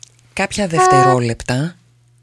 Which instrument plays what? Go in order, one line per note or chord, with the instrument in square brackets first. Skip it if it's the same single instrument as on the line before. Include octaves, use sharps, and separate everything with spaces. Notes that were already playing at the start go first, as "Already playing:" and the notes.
[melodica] F#4